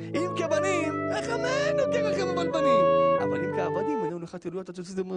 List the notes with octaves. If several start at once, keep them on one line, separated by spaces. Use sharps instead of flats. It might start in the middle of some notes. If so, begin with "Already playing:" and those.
Already playing: A2 E3
C#5
G2 D3 D5
E5
E2 C#3 E3 E5
D5
F#2 C#3 E3
B4
E2 C#3 E3 C#5
G2 D3 B4
A4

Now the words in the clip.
אם כבנים, החמנו כרחם אבל בנים. אבל אם כעבדים, עינינו לך תלויות,